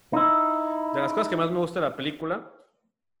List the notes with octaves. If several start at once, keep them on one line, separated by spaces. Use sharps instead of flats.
D#4 E4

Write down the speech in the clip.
de las cosas que más me gusta de la película,